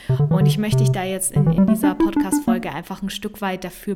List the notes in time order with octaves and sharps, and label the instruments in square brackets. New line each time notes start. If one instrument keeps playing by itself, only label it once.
[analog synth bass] C3
D3
E3
D3
C3
D3
E3
G3
A3
D4
E4
D4
D4
A#3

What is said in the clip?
Und ich möchte dich da jetzt in, in dieser Podcast-Folge einfach ein Stück weit dafür